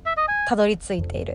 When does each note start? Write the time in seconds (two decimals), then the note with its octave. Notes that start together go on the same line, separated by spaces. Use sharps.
0.06 E5
0.17 D#5
0.28 G#5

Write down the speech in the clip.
たどり着いている。